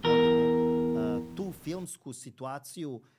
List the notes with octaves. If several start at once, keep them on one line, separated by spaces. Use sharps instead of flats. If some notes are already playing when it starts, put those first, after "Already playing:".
E2 A#4